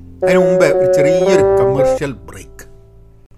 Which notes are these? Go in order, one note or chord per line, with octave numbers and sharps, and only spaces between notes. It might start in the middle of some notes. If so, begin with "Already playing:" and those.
F#3
F#3
F#3
G3
C4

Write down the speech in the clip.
അതിന് മുമ്പേ ഒരു ചെറിയൊരു കമേർഷ്യൽ ബ്രേക്ക്